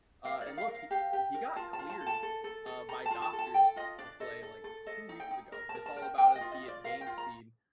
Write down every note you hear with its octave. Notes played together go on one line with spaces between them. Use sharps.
A#4 F5
D5
D#4
F5
A#4
F5
G4 F5
G4
A#4
F4 A5
A5
F4
A5
A4
A5
A4
A4
A4
A4 A#5
A5
F4
A5
A4
A5
A4 G5
F4 D#5
D4 D5
A4 D#5
A4
A4
A4 D#5
D#4
G5
D#4
A#4
A5
A#4
A5
A#4
G5
A#4 G5
D#5
F4
D#5
F4
D5
A#4 F5
G5
F4
A#5